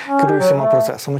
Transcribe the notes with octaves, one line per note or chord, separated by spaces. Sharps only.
C#4
G4
F#3
A3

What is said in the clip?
керує всіма процесами.